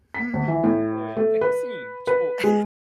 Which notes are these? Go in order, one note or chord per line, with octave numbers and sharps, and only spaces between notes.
B6
D2
E3
A2
A3
B4
B4
G#3